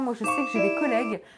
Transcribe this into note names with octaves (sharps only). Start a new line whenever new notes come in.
D#4 C5 F5 C#6 D6 E7
D#4 E4 D5 D7 E7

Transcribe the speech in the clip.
Moi, je sais que j'ai des collègues